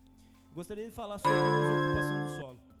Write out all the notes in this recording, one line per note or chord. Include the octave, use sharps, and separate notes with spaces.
D3 F4 C5 B5 G#6